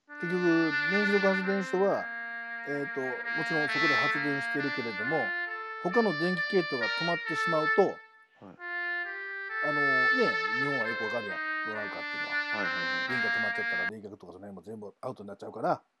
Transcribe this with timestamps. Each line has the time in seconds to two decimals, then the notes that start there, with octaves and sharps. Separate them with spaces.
0.10 D4
1.44 C4
1.89 A#3
3.24 A#3
3.68 A3
4.13 A#3
4.58 D4
5.02 F4
5.47 A4
5.92 D5
6.37 D5
6.82 A#4
7.26 A4
8.60 F4
9.05 G4
9.50 A4
10.84 C5
11.29 D#4
11.74 D4
12.64 C4
13.08 A#3
13.54 A#3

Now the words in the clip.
結局、原子力発電所は、えっ、と、もちろんそこで発電してるけれども、他の電気系統が止まってしまうと、はい。あのね、日本はよくわかるやん。どうなるかっていうのは。はいはいはい。電気が止まっちゃったら冷却とかその辺も全部アウトになっちゃうから、